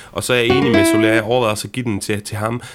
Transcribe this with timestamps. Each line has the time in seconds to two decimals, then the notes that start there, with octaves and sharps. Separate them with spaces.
0.50 F#4
0.62 A#3
0.74 E4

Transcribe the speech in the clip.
Og så er jeg enig med Soler, jeg overvejer at give den til, til ham,